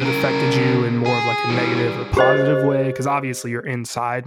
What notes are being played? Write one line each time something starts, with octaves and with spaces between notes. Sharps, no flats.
C#3 A#4
G#4
E3 G3
G4 C5 D#5